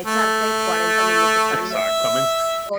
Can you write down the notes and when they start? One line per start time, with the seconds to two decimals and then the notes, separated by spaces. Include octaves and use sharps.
0.05 A3
1.71 E5